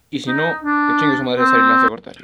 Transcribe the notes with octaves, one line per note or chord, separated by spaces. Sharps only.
D#4
D4
C4